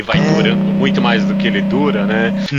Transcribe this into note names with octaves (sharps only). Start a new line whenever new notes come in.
E3 G3